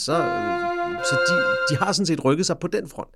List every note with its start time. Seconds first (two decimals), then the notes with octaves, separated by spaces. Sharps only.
0.11 F4
1.00 C5 F6